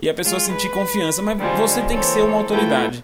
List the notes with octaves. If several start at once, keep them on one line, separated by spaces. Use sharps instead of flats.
G#3 F4
B4
D3 F3 G3 G#3
E3 A#3 C4 A4 C#5
A3 E4 F4 A4 B4 G5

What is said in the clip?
E a pessoa sentir confiança, mas você tem que ser uma autoridade.